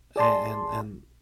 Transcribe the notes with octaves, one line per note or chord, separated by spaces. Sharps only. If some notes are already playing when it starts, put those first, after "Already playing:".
G#4 D5 A5 C6